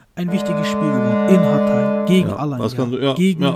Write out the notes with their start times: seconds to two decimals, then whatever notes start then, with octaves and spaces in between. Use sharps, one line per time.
0.28 D3 G#3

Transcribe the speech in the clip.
ein wichtiges Spiel gewonnen. In Hatay, gegen Ja, Alanya, ja, gegen ja.